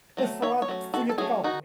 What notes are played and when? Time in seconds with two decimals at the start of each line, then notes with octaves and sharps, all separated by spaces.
0.17 F#3 A3
0.42 D#3 C#5 E5
0.62 C#5
0.68 F#3 A3 C#4
0.94 D#3 F#4 A4
1.09 A4
1.18 F#3 A3 C#4 E4 G#4
1.44 D#3 D#4 F#4